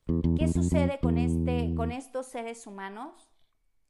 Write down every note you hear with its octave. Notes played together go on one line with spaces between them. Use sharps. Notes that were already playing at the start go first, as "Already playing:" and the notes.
E2
E2
E2
F2
F2
E2